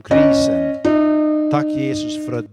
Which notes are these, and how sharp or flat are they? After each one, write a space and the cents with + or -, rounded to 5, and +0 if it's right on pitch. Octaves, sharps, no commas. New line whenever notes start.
C#4 +0 D#5 -15
D#4 -35 E5 -40